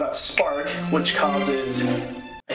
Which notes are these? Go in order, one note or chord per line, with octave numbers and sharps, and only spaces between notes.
D6
F3 E6
G3 G4 F5 C6 D6 B6
B2 B3 C4 D4 F4
A5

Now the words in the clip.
that spark, which causes. I